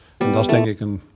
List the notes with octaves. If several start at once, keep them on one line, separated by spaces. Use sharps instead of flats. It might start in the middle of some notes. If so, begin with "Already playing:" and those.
G3 B3
A3 E4